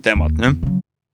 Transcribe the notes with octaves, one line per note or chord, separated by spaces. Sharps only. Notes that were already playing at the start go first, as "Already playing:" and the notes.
D#2
E2
C#3 F#3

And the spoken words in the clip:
temat, nie?